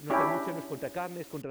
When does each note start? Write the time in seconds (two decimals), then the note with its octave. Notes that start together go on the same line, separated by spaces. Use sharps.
0.10 C#4 D4 E4 G4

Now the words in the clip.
nuestra lucha no es contra carne, es contra